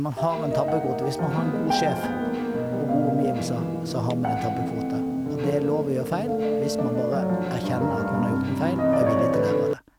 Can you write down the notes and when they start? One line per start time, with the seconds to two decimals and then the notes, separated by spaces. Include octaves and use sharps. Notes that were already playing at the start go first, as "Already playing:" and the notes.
0.17 G4 E5
0.34 A#3
0.51 D#4
0.68 D#4 F#5
0.85 A#3
1.01 G4
1.19 F3
1.37 B3
1.53 G#3
1.70 G#3 G5
1.87 F3
2.03 B3
2.20 A#3
2.38 A#3
2.54 B2
2.72 G3
2.89 B2 F5
3.05 A#3 F5
3.22 G#3 F5
3.39 E3
3.57 E3
3.74 E3
3.90 E3
4.07 G#3
4.24 F2 F#5
4.41 E3
4.58 F2
4.75 F2
4.92 F2
5.10 C3
5.26 D3
5.43 F3
5.61 A#3
5.77 A#3
5.93 A#3
6.11 D3
6.28 A3 F5
6.44 D4
6.62 A3
6.78 D4 D5
6.95 D4
7.12 F#3
7.29 F3
7.46 F3
7.64 G2
7.81 G2 A#4
7.97 G2
8.14 G2
8.31 C3
8.48 G3
8.65 E3
8.79 C3 D#5
8.93 D5
8.99 G3
9.07 C#5
9.16 E3 C5
9.33 D3 B4
9.50 D3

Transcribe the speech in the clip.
Man har en tabbekvote. Hvis man har en god sjef, og gode omgivelser, så har man en tabbekvote. Og det er lov å gjøre feil hvis man bare erkjenner at man har gjort en feil og er villig til å lære av det.